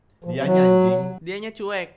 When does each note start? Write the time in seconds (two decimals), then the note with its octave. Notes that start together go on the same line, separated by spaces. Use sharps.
0.24 F3
0.34 C3
0.43 F#3